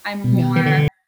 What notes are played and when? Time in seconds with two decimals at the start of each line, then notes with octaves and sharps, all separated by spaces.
0.24 B2
0.56 E3
0.66 D3